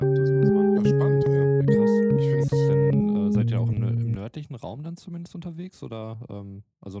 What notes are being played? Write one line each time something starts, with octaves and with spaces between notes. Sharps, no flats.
C#3 G4
G#3
C#3 G#4
C#3
G#3 A#4
C#3
C#3 A#4
G#3
A#2
A#2